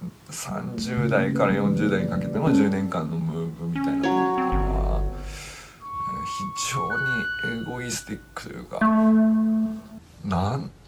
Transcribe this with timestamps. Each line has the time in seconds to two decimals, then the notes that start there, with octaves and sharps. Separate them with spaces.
0.50 G3
0.78 A3
0.97 C#3
1.18 A#3
1.35 B4
1.50 G3
1.64 E3
1.79 A#3
2.00 D5
2.15 G3
2.35 A4
2.47 C#4
3.75 C#4
4.03 F#3 C#5
4.38 C4
4.52 G1
5.82 C#6
6.91 F#6
8.81 A3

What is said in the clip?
30代から40代にかけての10年間のムーブみたいなものっていうのは 非常にエゴイスティックというかな